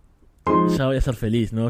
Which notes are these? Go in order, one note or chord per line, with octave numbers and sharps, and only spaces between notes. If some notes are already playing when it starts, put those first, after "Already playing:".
F3 G#3 D#4 C6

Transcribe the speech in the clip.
ya voy a ser feliz, ¿no?